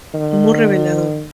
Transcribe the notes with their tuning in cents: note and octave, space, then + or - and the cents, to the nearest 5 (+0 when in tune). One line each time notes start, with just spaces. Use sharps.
D#3 -45